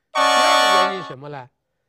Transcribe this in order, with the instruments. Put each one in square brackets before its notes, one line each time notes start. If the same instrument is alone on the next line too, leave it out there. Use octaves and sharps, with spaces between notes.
[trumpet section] C#4 D5 D#5 F#5 A5 C#6